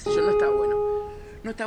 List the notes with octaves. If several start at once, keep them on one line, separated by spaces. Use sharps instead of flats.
G#4